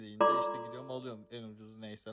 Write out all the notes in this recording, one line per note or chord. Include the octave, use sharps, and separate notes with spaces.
F4 A4 D5 A#5 C6 D6